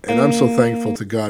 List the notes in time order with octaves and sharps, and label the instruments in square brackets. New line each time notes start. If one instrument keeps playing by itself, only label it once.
[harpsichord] A#3